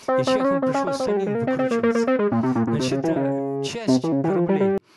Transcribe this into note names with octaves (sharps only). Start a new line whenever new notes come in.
C4
C4
C4
C#4
C4
C#4
C#4
C4
G#3
G3
G#3
A#3
C4
C4
A#3
A#3
A#3
C4
G#3
A#2
C3
A#2
A#2
C3
C#3
E3
C#3
C3
E3
C#3
E3
G3
F3
G3
G3